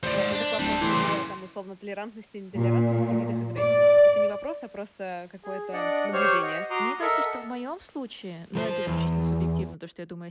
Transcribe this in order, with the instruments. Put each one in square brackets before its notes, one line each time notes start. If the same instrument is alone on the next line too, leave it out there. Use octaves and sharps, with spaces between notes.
[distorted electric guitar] A2 F3 [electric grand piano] C5 D5
[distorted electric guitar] G#2
D4
[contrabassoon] D1 [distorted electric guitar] G3 C4 [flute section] A5
[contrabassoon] A2 [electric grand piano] E3 [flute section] C6 D6
[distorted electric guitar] F#2 C#3
[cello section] A#2
D5
[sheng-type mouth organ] G#4
D4 D5 D#5 F#5
G4 C5 C#5 C#6 F6
D#5 F#5
F#4 A#5 C6 D6 D#6
A4 A#4 D#5 E5 F#5
[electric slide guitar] F3 A#4 C5
E2